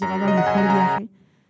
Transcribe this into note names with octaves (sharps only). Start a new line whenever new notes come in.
F#2 A#5
C#3 D#5
F#5
F#2 G#5
A#5
C#3 A#5
A#5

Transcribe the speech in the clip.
llevado al mejor viaje,